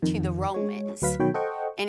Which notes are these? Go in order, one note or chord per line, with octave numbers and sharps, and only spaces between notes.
F2 D#3
G#3 C#5
D2 F#3 B4 F5 B6
B2 D#3 F#3 C#5 G5 B5
A4 C5 D#5 F#5 G5 C#6